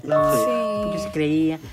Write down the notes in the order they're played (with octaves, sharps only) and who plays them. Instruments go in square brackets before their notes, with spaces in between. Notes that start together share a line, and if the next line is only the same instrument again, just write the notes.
[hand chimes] D#5 C#6